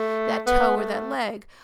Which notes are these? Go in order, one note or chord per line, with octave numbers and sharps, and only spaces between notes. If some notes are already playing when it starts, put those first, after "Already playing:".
Already playing: A3
B3
A3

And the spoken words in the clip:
that toe or that leg,